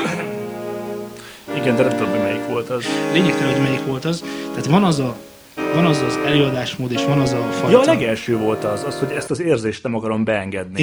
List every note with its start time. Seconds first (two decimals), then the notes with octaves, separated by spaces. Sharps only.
0.10 A#2 F3 G#3
1.47 A#2 G3 A#3 D4
2.84 D#3 G#3 C#4
4.20 E3 G#3 C#4
5.57 F2 D3 G3 C4 D#4
6.94 F#3 A#3 C#4
8.30 C3 D#3 G3 C4 F4